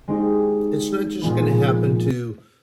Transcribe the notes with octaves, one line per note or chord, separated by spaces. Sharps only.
G#3 C4 D#4 G4
A#2 F3 G#3 B3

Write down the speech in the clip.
It's not just going to happen to